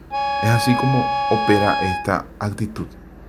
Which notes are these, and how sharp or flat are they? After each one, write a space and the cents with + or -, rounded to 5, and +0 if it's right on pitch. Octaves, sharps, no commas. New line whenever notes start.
C#5 +30 G#5 +0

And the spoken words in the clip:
Es así como opera esta actitud